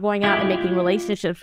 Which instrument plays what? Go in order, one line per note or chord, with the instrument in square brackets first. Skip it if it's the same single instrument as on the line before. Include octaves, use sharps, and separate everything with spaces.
[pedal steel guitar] G#3 E4 G4 [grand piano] F4
[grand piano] F4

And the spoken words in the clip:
going out and making relationships